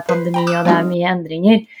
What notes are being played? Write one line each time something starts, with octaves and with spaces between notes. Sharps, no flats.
B4 C5
G5 A#5 B5
D6 E6 F#6 E7
F#3 G3 A3 C4 D#4 F4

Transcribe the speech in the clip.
pandemi och det är mycket ändringar,